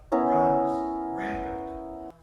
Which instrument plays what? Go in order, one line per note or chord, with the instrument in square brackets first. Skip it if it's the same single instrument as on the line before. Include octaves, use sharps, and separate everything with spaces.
[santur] B3 C#4 E4 A#4